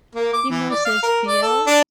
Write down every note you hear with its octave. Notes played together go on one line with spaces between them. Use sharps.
A#3
D6
E3
D5
F5
A#4
D5
A4
D4